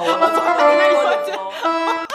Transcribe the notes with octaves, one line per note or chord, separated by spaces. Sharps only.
E4 E5
E4 E5
E4 E5
F4 F5
D4 D5
E4 E5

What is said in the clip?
Einfach eine nein, ich wollte- Frau.